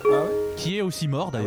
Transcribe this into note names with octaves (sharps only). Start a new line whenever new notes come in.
D#4 G#4 B4 D#5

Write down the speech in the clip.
Ah ouais? Qui est aussi mort d'ailleurs.